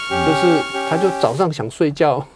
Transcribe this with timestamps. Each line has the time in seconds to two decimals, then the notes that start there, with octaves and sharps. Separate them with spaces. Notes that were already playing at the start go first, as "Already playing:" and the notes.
Already playing: C#6 F6
0.10 C#4 G4
0.74 C#4 G4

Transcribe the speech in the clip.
就是他就早上想睡觉。